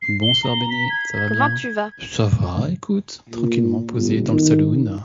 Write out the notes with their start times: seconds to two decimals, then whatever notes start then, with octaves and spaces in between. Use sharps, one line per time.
0.02 C7
0.22 G7
0.43 A#5
0.70 B6
0.90 G#6
1.13 G#6
3.29 A#2
3.92 G1
4.28 D#3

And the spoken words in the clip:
Bonsoir Béné, ça va Comment bien tu vas? Ça va, écoute, tranquillement posé dans le saloon.